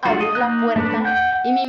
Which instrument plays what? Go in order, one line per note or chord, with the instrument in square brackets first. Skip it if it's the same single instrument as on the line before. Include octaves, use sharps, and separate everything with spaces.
[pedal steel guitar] G3 A3 D4 F4 F#4
D#5
A#3 D#4 F#6
A3 D4 B4 D6 F#6
F#5 G5 G6
F#5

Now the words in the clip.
abrir la puerta y mi